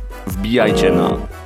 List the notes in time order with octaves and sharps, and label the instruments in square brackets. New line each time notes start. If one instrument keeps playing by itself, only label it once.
[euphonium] D#3 [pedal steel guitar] F#3 G#3 A#3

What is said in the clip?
wbijajcie na